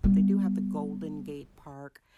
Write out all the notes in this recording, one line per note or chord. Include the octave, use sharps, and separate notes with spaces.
G3 B3